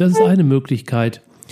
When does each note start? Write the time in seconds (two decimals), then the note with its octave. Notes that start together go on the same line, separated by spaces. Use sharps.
0.14 A4